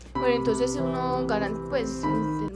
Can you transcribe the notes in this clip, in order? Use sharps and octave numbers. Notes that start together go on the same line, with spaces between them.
C3 B5
C3
E3
C3
C4
C4
D#3 B5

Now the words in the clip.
Bueno, entonces uno garan, pues,